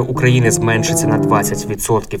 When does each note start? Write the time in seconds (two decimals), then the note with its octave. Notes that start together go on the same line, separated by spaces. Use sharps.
0.15 D#3
0.44 F3
0.73 E3
0.88 E3
1.03 D3
1.18 G3
1.32 G#3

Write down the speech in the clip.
України зменшиться на 20%,